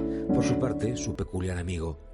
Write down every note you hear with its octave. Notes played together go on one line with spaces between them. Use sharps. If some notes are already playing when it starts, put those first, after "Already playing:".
Already playing: D3 A3 C#4 E4
D2 D3 F#3 C#4